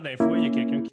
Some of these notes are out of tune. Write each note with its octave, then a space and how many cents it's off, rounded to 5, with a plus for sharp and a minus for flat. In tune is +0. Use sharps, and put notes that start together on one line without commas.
A#3 +0 C#4 +0 E4 +0